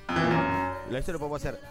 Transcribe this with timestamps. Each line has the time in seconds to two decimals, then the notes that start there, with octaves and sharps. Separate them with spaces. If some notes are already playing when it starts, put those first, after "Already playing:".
0.09 F2
0.16 E3
0.23 A#2
0.31 F#2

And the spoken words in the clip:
Bueno. Eso lo podemos hacer.